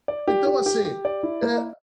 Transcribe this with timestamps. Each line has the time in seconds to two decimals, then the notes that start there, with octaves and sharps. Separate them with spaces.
0.08 D5
0.27 G4
0.47 G4
0.66 G4
0.85 G4
1.05 D5
1.23 E4
1.42 A#3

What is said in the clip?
Então, assim, é,